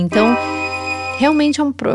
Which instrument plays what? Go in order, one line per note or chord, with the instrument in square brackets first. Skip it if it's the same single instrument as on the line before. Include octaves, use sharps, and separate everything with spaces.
[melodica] C4 [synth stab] D#4 G4 B5 [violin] D#7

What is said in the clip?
Então, realmente é um